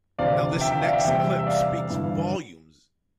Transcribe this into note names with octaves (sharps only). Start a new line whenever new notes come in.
E1 D2 C3 F3 D5 F5
E5 G5
E5 G5
D5 F5
E5 G5
E2 C3 G3 E5 G5
E5
D5 F5
G1 G2 E3